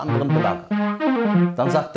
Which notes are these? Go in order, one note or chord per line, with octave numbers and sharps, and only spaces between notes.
A#2
D#3
F3
G#3
D#4
C4
A#3
G#3
F3
F3